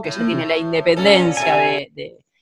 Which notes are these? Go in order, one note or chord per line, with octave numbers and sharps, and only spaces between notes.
A2
A#2 C#4 A4
C3 A4 G#5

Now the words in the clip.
que ya Mm. tiene la independencia de, de